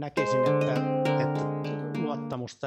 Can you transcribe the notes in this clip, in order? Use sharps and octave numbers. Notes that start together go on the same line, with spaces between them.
G#3 C5
D3
D#5
C4
D3 A#4
G#3
D3
A#3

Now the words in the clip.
näkisin, että, että luottamusta